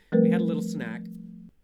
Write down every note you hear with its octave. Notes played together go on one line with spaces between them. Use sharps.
F3 G3 A3 C4 A#4 B4